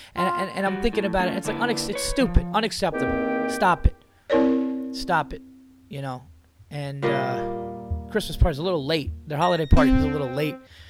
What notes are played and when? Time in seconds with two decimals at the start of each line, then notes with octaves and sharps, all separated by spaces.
0.17 F4
0.67 G3 F#4
0.93 A2
1.19 A3 C#4 F4
1.45 D3 A#3 D4 E4 B4
1.93 B4 C#5
2.20 F3
2.93 E2 D#3 A#3 C4 G4 G5
4.30 C4 E4 A#4 C#5 D5
7.02 A#2 G3 A#3 D#5
9.42 A#6
9.77 C4